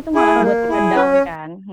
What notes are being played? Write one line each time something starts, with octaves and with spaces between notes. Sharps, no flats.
E4 G#4
A#3
E4 G#4
C#4 B4
C#5